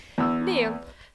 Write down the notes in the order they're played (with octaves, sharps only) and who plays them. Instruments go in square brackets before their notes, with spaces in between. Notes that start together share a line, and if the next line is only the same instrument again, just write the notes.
[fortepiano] E2 E6